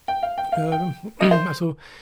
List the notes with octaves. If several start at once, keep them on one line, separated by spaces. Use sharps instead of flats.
G5
F5
G5
F5
G5
D#5
C5